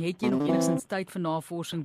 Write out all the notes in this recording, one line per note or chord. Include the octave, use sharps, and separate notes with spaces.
B2
C3
D3
E3 C4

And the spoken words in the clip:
Het jy nog enigsins tyd vir navorsing?